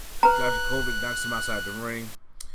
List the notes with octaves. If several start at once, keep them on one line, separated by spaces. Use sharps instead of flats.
B4 A#5 F#6